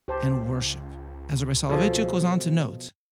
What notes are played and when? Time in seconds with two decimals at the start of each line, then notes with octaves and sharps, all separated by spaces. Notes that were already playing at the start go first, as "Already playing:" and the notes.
0.08 C#2 G4 C5 A5
1.70 B2 F3 G#4 A4 B4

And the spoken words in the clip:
and worship. As Rabbi Soloveitchik goes on to note,